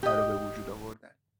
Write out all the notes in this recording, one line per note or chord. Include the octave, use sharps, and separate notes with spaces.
G4 D#5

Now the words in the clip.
تر رو به وجود آوردن.